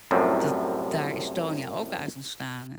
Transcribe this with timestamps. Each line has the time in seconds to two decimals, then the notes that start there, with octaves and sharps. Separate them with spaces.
0.11 C2 F#2 A2 C3 F3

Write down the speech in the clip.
dat, daar is Tonia ook uit ontstaan.